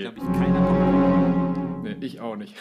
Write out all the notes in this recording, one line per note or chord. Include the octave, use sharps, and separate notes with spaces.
F1 C#3 F3 F#3 C4 C#4